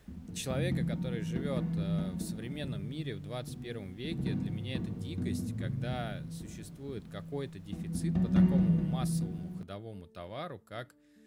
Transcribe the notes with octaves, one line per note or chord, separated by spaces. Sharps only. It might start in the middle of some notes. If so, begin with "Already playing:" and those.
E2
F#2
C#3
E3
F#3
E3
E3
E3
E3
F#3
E3
D3
D3
B2
D3
C#3
B2
A2
G#2
F#2
B2
A2
C#3
D3
D3
E3
E3
D3
E3
E3
E3
F#3
F#3
E3
D3
E3
F#3